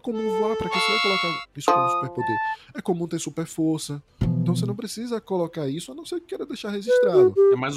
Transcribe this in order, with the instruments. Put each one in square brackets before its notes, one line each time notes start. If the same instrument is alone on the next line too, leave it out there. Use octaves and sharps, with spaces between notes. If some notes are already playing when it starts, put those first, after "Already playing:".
[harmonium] A4
[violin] F5 E6 [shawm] C#6
[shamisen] F3 [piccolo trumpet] D#6
[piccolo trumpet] A5
[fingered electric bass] B2 [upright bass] E3 F3
[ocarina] B4
F#4
G4